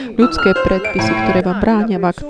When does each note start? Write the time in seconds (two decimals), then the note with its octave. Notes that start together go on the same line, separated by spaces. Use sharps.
0.22 E6
0.38 F6
0.56 C5
0.85 D7
0.99 A2